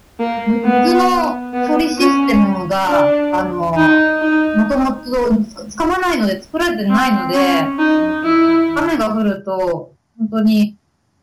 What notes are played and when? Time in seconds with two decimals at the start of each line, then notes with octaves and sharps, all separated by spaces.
0.19 A#3
0.64 B3
1.53 B3
1.98 C#4
2.87 D4
3.77 D#4
4.22 D#4
6.90 C4
7.34 C#4
7.79 D#4
8.24 E4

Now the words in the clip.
水の処理システムが、あのーもともとつつかまないので、作られてないので、雨が降ると、本当に、